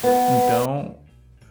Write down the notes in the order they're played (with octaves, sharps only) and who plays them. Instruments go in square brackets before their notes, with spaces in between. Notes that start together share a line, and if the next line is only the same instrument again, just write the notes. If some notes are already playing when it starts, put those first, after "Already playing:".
[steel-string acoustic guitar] B3